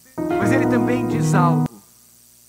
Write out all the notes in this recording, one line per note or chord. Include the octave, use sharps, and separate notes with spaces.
F3 D#4
F4
A#2 D#4
B3
B3
D#3
B3